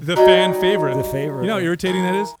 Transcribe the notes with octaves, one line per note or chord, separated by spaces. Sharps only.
F#3 G3 D#4 D5
E3 A#4